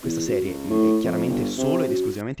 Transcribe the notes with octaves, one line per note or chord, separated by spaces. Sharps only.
E2
F#2
C#2
A2
F2
G1
C3
F#2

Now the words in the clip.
questa serie? Mm, chiaramente solo ed esclusivamente